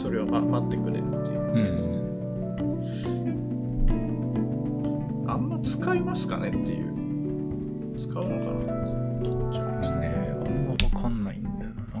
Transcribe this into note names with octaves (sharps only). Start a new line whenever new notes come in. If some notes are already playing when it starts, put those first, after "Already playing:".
F#3 D4
A3 D4
B2 D4
B2 E4
F#3
F#4
A3
D3 A4
D3
D5
D3
F#3 D5
A3 D5
D3 D5
F#3 B4
F#3
A3
B2 D5
F#3
E5
F#3
B2 D4
B2
A3
B2 B3
A3
D4
B2
A3 B3
B2
D4
A3
A3 E4
B2 D4
B2 B3
A3 D4
D3 B3
A3 D4
D3 D4
D3
B3
A3
B2
B2
A3
A3 D4
F#3 E4
F#3 B3
D3 D4
A3
E4
D3
F#3 D4
D3
A3
A3 B3
D3 D4
A3 F#4
A3 D4
A3
D4
A3
A3 A4
B2
B2
A3 D5
B2
B4
B2
A3 E5
B2
B2
A3
F#4
B2 A4
B2 A4
A3 E5
A3 F#5
D3 E5
D3 D5
A3 B4
A3 A4
F#4
A3 E4
D3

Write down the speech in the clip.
それを、ま、待ってくれるっていううんやつですね。あんま使いますかねっていう。使うのかなって聞いちゃいこれますね。ね。あんまわかんないんだよな。